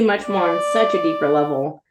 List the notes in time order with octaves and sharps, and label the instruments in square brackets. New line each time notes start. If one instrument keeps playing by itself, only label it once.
[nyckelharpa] D5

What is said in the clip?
much more on such a deeper level,